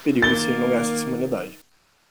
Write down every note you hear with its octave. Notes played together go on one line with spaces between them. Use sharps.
D#3 A#3 A6 G7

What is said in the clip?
perigo se ele não ganhasse essa imunidade.